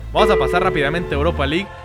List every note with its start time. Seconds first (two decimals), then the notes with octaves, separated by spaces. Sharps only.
0.19 A1 F#4 A4 B6
0.60 F1
1.13 D#2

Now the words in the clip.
Vamos a pasar rápidamente a Europa League,